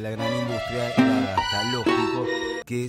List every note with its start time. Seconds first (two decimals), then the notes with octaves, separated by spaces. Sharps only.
0.18 C#4 D5 B5
0.49 D5 E5 F5
0.97 C3 A#3 C4
1.37 G5 A#5 B5 F#6
1.86 E4 F#4 G4 A5 A#5 E6
2.23 A#3 B4 A#6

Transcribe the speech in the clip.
la gran industria, era hasta lógico que